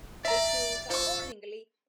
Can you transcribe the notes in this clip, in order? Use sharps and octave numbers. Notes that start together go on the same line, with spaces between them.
D5 E5 A#5
F3 A4 C#6